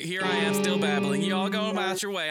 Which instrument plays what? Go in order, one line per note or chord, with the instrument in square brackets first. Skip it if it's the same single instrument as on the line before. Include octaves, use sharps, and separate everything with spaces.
[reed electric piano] F#3 D4 G#4 [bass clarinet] G3 [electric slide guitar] G4 A#5
[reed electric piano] F#4 C#5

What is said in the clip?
Here I am, still babbling. You all go about your way.